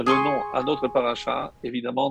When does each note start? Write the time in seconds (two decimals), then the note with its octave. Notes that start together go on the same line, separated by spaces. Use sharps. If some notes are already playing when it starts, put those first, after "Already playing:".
0.06 G#4 G#5 C6 C#6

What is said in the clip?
le nom à notre paracha, évidemment,